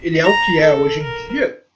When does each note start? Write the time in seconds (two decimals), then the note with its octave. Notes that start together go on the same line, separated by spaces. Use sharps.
0.24 A#5
0.61 A4
1.02 A#4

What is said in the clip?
Ele é o que é hoje em dia,